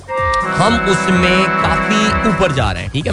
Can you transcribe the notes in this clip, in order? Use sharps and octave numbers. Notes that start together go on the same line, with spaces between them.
C5 A#5 D6
E3 F#3 G3 C4 E4 F#4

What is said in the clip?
हम उसमें काफ़ी ऊपर जा रहे हैं, ठीक है?